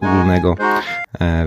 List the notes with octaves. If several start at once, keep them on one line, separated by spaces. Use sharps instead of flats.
G#3 D#4 F#4 G#5
G#3 D#4 F#4 C5
F5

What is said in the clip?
ogólnego, e,